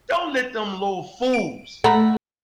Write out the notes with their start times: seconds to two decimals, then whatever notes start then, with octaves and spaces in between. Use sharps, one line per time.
1.34 D7
1.84 A3 F#5 A#5 B5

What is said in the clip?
Don't let them little fools,